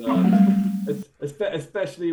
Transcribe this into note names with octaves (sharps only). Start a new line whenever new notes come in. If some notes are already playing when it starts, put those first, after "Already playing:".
C4
F#3
A3
G3